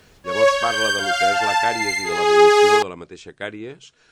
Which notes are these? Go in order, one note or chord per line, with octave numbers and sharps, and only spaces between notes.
C#5
G6
F5
A5
C7
G#4
G#4